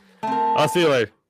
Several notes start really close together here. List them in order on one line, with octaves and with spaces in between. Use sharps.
A3 C4 A#4